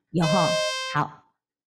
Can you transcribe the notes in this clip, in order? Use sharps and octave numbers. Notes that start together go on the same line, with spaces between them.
C5 D#5